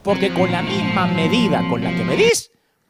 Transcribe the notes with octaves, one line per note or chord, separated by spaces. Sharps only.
F#3 C4
F3
A#1
D#3
G#2 F3
F#3
A#3
C2
C3 F3
F3 F#3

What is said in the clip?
porque con la misma medida con la que medís,